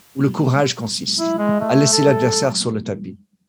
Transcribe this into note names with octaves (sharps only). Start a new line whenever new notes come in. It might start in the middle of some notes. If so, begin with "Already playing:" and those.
E4
G#3
A3
A4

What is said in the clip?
où le courage consiste à laisser l'adversaire sur le tapis,